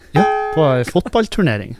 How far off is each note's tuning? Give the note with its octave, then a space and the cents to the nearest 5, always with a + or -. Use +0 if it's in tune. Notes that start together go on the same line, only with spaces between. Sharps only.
G#4 +30 G5 -15